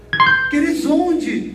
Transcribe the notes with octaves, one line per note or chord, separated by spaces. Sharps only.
G#6
C6
G6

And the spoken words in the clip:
Queridos, onde?